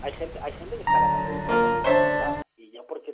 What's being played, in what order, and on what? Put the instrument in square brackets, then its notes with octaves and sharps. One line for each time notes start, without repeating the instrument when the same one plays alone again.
[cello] D3 F#3 [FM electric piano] A#5
[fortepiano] A#3 F4 A#4
[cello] D3 D4 [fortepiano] C5 C#5 E5